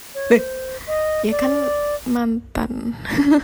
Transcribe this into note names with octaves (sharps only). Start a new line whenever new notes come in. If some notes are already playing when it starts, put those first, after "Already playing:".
C#5
C5
D#5
D5